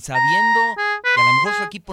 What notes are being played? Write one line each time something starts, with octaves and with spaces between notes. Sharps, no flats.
A#5
G#4
B4
C6
G#4